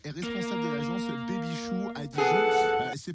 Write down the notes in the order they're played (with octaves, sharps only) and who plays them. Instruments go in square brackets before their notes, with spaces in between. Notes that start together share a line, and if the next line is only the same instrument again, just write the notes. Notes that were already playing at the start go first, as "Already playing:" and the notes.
[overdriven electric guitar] A#3
[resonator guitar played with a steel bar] B3 G#4 [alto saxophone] A4 [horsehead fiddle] F#5